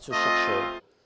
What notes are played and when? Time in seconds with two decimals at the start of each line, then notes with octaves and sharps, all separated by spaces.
0.11 A3 C4 F4 D#5